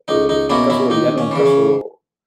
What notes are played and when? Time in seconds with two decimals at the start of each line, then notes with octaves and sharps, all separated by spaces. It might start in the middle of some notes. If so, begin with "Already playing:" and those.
0.08 C#2 D#4
0.29 D#4
0.50 B2 A#3 C#4 E4
0.70 C#4 E4
0.90 D#2 D#4
1.18 C#4
1.31 C#3 E3
1.46 C#4